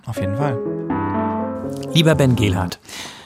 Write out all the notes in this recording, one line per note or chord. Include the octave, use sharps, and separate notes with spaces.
C#4
G#3
E3
G2
A3
C4
C#3
C4
F2
F2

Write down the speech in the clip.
Auf jeden Fall. Lieber Ben Gehlhardt,